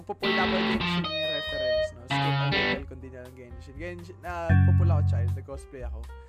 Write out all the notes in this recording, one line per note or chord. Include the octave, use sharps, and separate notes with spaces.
A3 G4
F3
D#5
C#3
G3 B3
F#2 C#3